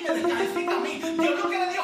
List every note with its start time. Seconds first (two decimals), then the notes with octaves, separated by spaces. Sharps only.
0.09 E4
0.24 F4
0.40 G4
0.56 F4
0.68 F4
0.71 G4
1.03 E4
1.19 E4
1.23 F4
1.44 F4